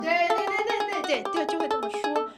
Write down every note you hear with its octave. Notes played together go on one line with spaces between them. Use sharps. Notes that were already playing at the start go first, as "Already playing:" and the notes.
Already playing: G4
A4
G#4
G4
G#4
G#4
G#4
G4
F#4
F#4
G4
G#4
G#4
G#4
A4
G#4
G#4
G#4
A4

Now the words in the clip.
对对对对对对对，就会这么说。